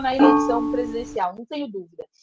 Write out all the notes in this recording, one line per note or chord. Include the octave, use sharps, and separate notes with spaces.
D4 A4 A5 C#6